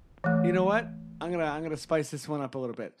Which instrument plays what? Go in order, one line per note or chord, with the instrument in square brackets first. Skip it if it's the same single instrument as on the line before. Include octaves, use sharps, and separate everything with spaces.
[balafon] E3 A3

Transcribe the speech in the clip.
you know what? I'm gonna I'm gonna spice this one up a little bit.